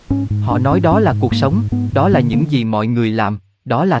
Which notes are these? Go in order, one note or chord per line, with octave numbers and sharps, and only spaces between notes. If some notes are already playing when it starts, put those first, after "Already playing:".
G#2 C#4
G#2
G#2 D4
G#2 C#4
G#2 C#4
G#2
G#2 A#3
G#2
G#2 B3
G#2
D3 B3
D3 A#3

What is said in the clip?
Họ nói đó là cuộc sống, đó là những gì mọi người làm, đó là